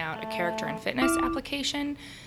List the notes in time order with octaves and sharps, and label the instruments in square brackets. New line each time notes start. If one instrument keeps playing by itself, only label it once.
[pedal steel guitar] A3
[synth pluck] E4 F6 E7 [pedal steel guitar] D6